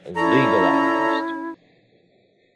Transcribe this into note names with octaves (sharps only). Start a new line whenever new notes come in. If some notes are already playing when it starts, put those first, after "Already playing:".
C#4 E4 F4 A4 D5 A#5 C#6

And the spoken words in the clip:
legalized.